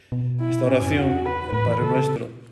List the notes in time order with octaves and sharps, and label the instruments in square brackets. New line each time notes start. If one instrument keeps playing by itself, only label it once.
[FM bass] B2
[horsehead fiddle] E4
[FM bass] A2 [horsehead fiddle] C#4
[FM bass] F#2
[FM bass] E2 [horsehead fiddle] F#4
[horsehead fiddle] B4
[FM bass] A2 [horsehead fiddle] B4
[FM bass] E3
[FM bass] C#3 [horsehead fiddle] A4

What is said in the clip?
Esta oración, el Padre nuestro,